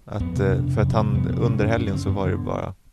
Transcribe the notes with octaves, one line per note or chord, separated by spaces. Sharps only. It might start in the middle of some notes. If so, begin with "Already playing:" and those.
F2 B3
C3
F2 D4
C3
F2
C3 C4
F2 B3
C3 B3
D4
F#2 C#4
D3 D4
C#4
F#2 D4
C#4
D3 C4
F#2 B3
D3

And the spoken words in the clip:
Att, eh, för att han under helgen så var det bara